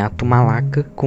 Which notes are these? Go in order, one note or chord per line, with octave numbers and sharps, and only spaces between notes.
E2
G2
B2
C#3